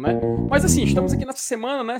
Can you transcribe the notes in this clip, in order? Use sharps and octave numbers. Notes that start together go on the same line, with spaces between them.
A#2
A#2
A#1
D#1
E2
C#2
F#3
F1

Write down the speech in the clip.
né? Mas assim, estamos aqui nessa semana, né?